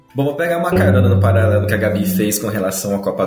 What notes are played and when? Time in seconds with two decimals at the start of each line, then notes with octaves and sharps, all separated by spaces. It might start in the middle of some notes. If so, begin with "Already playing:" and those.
0.72 G2 F#3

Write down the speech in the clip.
Bom, vou pegar uma carona no paralelo que a Gabi fez com relação à Copa